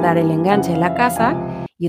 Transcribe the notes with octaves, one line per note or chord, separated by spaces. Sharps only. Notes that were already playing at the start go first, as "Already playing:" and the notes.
Already playing: G2 E3 G3 A#3 G#5
F2 C#3 E3 F#5
F5
E5
F5
C#2 C3 F3 G#5